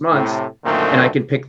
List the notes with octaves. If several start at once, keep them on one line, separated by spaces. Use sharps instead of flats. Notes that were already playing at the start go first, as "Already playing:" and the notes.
A2 C3
F#2 A#2 D3 D#3 A3 C4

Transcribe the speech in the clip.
months. And I can pick